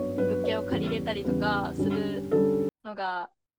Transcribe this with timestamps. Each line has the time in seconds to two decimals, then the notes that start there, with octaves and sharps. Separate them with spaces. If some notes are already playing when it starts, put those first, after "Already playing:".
Already playing: G2 F#3 B3 D4 C#5
0.17 G2 F#3 B3 D4 B4
0.44 C#5
0.71 E2 C#3 G3 B3
1.25 E2 C#3 G3 B3 B4
1.78 D3 G3 C#4
2.31 D3 G3 C#4 A4